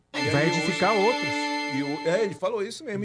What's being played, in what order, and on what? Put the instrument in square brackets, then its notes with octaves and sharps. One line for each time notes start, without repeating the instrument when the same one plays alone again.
[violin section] D4 A4 C7